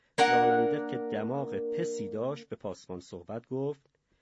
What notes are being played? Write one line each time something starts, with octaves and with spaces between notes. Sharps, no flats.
A#3 D4 A#4 F#5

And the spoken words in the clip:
راننده که دماغ پسی داشت به پاسبان صحبت گفت